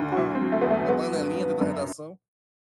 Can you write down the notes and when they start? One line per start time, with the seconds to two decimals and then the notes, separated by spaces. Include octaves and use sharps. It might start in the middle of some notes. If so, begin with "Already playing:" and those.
Already playing: D2
0.12 F#4
0.17 F#3 E4
0.35 C4
0.41 F#3
0.52 A3
0.61 E2 B3
0.70 A3
0.89 F#3 B3
1.13 G2
1.36 G2
1.61 F#2